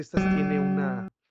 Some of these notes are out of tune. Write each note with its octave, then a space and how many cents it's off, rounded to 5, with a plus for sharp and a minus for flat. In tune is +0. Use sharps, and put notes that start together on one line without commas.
F#3 +45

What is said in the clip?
estas tiene una